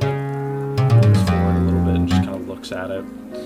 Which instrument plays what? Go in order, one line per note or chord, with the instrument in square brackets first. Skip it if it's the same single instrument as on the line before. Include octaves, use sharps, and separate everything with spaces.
[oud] C#3
C3
A#2
G#2
F#2
F2
F#2